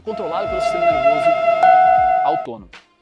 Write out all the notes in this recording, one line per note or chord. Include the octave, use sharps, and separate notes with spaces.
E5 F5
F#5